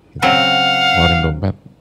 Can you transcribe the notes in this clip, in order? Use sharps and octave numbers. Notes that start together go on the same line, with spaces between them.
C#3 F#3 C4 F5 F#5